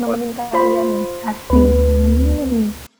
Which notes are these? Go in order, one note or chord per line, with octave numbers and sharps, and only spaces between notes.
F4 C5 B5
D2 B3 B4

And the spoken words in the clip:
nemenin kalian nih. Asik, nemenin.